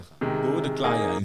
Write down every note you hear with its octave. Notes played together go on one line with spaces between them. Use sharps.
C3 D#3 G#3
A#3 D#4 G#4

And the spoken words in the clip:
te gaan. Door de klei heen.